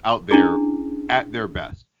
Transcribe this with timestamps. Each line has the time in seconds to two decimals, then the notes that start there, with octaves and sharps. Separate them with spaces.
0.31 C#4 D4 E4 G#4